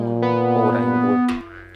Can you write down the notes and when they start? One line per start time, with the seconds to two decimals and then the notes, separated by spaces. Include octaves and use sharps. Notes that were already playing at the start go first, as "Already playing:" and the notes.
Already playing: A#2
0.22 B3